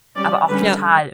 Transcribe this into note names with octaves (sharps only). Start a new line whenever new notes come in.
G3 C#4 D5
D3 G3 C#4 B4